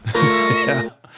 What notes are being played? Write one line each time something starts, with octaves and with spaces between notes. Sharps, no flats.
A3 D4 F4 A#4 C#6 A#6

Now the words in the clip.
ja.